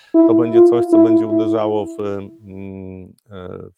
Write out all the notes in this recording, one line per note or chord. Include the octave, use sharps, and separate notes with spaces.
E4
F4
E4
E4